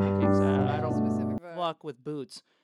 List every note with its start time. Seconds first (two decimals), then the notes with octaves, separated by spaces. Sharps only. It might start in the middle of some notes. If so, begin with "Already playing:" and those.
Already playing: G2
0.22 G3 D4
0.57 B2
0.90 A3 D4